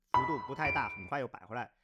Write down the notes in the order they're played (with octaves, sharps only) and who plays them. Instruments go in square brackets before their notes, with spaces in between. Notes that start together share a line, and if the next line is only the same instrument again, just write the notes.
[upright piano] B5
D7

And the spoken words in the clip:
幅度不太大，很快又摆回来。